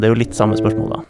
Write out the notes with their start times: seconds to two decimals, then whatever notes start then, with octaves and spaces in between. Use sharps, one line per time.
0.22 G2
0.27 F#2
0.32 A2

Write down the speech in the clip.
Det er jo litt samme spørsmål, da.